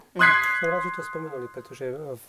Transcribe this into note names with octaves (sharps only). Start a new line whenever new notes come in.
C6 D#6 F#6 G#6 B6 C7